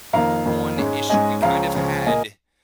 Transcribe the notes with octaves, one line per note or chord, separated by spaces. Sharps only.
F2 D#3 A#3 F5 A#5
F2 D#3 A#3
G#2 G#3 C#4
G#2 G#3 C#4 D#5 G#5
C#2 C#3 F3 C#4 F5 A#5
C#2 C#3 F3 C#4
A#2 A#3 D#5 G#5